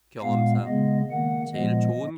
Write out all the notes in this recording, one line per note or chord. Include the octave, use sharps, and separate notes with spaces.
A#2 G#3 B3 F5
C#3 G#3 B3 D#5
D#3 A#3 F#5
A#2 F3 G#3 B3 D#5